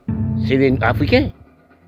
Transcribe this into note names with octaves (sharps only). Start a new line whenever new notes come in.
D2 G2 C3 A3
C#2 F#2 A2